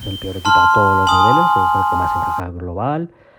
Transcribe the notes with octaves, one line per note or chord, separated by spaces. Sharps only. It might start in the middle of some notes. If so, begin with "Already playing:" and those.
Already playing: G7
A5 C6 F6
G#5 C6 D#6 F#7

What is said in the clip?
es el peor equipo a todos los niveles, es el que más encaja global,